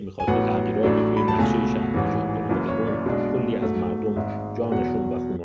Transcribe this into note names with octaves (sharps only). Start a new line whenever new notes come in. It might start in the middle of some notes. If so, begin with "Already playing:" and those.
G#5
A1 A2 F#3 B3 F#5
A1 A2 F#3 A3 D4
B5
A5
C#2 B2 A3 G#5
A1 G#2 E3
F#1 F#2 E3
C#5
D5
B1 B2 G#3 D4
G#2 F#3 A3
G#1 G#2 G#3 E5
E2 B2 F#3 F#5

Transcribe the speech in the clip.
می‌خواسته تغییراتی توی نقشه شهر ایجاد کنه و در اون کلی از مردم جانشون و خونه